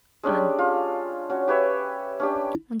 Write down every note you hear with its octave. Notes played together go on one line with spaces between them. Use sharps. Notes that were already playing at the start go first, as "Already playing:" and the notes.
G#3 C#4 D4 G4
F4
C#4 F#4
G4 B4 C#5 E5
C#4 D4 G4